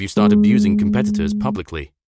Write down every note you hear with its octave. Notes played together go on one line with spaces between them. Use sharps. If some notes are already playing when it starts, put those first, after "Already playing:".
G#3